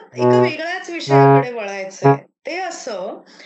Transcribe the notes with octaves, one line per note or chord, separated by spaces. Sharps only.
B2
C#3
C#3